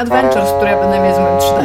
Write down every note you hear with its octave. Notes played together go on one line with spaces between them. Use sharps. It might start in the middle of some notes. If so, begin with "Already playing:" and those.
B2
C3
C#3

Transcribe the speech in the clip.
adventures, które ja będę mieć z moim 3DS.